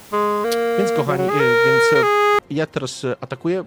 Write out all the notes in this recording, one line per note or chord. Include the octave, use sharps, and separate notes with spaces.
G#3
A#3
F#3
F#3
G#4
A#4
A#4
G#4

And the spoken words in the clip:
więc kochani, y, więc e, ja teraz e, atakuję.